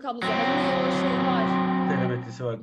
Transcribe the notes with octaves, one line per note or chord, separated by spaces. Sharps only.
F#3 C4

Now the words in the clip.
kablosuz ama yine o şey var. Telemetrisi var